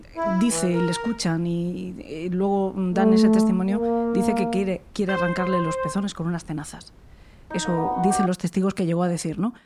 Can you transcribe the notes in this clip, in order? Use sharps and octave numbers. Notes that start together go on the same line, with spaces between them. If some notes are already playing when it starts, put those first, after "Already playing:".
E4
E3
A#4
A3
A#3
C5
D#4
A#3
B3
F#4
G4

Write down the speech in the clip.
dice y le escuchan y, luego dan ese testimonio, dice que quiere, quiere arrancarle los pezones con unas tenazas. Eso dicen los testigos que llegó a decir, ¿no?